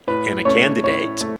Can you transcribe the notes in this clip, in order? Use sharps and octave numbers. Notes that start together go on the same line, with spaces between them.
A2 B4
A3 C#4 C#5
A2 C#5
A3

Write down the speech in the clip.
in a candidate.